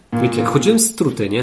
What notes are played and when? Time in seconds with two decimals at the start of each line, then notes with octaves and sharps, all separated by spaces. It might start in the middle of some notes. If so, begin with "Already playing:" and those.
0.13 A#2
0.38 A#2